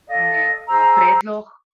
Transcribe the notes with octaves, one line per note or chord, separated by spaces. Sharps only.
A4 D5 D#5 F5
G#4 C5 A#5 E6